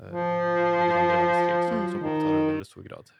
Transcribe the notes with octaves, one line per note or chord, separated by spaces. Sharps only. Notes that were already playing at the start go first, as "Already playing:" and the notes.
F3
D#3